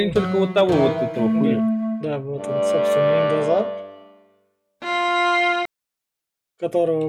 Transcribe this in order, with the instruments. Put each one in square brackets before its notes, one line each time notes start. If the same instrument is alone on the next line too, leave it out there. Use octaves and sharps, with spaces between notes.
[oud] F#3
D#3 E3
[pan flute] A3
[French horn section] G2 A3 D5
[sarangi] F4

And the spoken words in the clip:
они только вот того, вот этого хую. Да, вот он, собственно, индозавр, которого